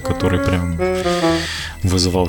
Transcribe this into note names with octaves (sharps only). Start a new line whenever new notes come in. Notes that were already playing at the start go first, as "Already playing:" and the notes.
C4
C#4
C#4
F#3
F3
E3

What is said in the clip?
который прям вызывал